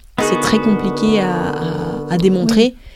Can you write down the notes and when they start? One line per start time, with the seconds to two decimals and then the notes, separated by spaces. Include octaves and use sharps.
0.18 D3 B3 D#4 F#4 G#4 A#4